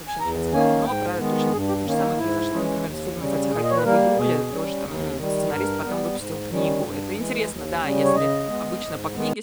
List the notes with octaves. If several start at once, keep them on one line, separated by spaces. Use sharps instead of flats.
G#5
E2 A#5
D#3 A#3 C#4 G#5
G#2 G5
D#3 G#3 B3
G2 G#4
G4
D#3 A#3 C#4
C#4
D#4
G#2 E4
E3 G#3 C#4
D#2
C#3 G3 C#4
A#2 G#4
D#5
C#5
B4
G3 A#3 A#4
B2 G#4
G3 C#4
D#2
D#3 G3
G2 A#4
G3 B3
G#2
D#3 G3 C#4
G2
E3 G#3
D#2
C#3 G3 C#4
C#5
C#3 D#5
G#3 B3
G#2
D#3 G#3 B3